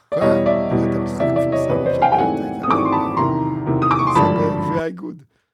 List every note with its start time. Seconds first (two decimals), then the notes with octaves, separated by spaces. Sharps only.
0.12 D5
0.21 E2 B2 G3 C#5 D#5
0.46 D5 E5
0.70 E2 B2 G3
1.20 E2 C3 E3 D5 E5
1.36 D5 E5
1.52 C#5 D#5
1.69 E2 C3 E3 B4 C#5
1.85 C5 D5
2.02 F5 G5
2.12 G5
2.18 G#1 G#2 E3 A3 C4 F#5 G#5
2.63 D#6
2.68 G#1 G#2 E3 A3 C4 D6
2.78 C#6
2.85 C6
2.92 A5 B5
3.17 E2 C3 D#3 A#5 C6
3.66 E2 C3 D#3
3.82 D#6
3.91 D6
3.99 C#6
4.07 C6
4.15 G#1 G2 D3 F3 A5 B5